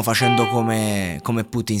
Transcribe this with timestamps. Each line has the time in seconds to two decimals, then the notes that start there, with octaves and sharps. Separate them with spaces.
0.20 G4